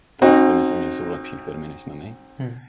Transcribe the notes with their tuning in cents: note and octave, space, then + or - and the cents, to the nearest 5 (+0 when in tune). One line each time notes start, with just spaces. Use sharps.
C4 +35 D#4 -5 F#4 +0